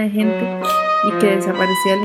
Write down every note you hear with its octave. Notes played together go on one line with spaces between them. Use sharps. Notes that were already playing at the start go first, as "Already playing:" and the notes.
F#3
D#5
F3
B5